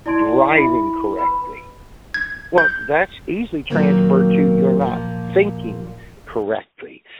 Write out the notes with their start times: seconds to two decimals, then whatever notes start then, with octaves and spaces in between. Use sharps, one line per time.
0.06 E4 D5 A5 C6 G#6 D7
0.53 E4 E5 B5
1.17 B4 B5
2.14 G#6
2.58 G6
3.70 A#2 D#3 F#3 A#3 C4
4.81 A#2 F3 A#3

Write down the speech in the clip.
driving correctly. Well, that's easily transferred to you're not thinking correctly.